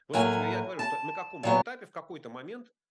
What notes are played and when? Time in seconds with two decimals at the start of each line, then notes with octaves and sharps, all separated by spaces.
0.13 A2 F#3 A#3 G#5
0.79 A5
1.43 A#2 F#3 B3